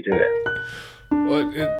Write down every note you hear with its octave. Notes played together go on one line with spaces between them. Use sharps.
A#4
F#6
D4
D#5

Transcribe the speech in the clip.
do it. Well, it,